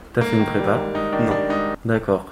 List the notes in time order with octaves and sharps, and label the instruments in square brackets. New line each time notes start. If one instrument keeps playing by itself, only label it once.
[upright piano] G#2 [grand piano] A#3
[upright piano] D#3
G3
G#2
[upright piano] G#2 [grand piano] D#4
[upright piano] D#3 [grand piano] D4
[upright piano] G3 [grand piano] D4
[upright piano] G#2 [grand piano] D#4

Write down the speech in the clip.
T'as fait une prépa? Non. D'accord.